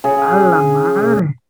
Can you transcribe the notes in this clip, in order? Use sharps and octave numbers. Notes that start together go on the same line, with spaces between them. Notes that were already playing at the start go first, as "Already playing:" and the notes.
C#3 G#4